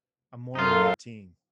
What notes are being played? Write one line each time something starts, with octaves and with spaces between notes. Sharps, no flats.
F#2 D#4 F4 A4 F5